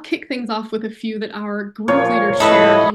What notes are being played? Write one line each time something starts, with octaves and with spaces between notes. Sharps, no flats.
A#2 F3 F4 C#5
A2 F3 A4 B4 D#5 E5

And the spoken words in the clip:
kick things off with a few that our group leaders shared on